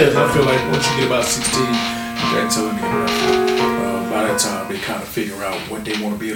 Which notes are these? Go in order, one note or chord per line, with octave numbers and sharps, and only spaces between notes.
A#2 B4
A#4
A#2 A#4
A#2
A#2
A#4
A#2 G#4
F#4
G#4
A#2 A#4
A#2 B4